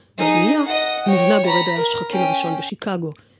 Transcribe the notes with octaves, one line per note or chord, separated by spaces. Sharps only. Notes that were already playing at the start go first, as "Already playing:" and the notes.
D#4 G#4
D#5 F#5
C#5 G5
A#5 B5
A#4
C#4 G5